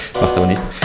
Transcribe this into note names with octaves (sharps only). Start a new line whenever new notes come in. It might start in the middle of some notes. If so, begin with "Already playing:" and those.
B2 B3 D4 F4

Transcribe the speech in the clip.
Macht aber nichts.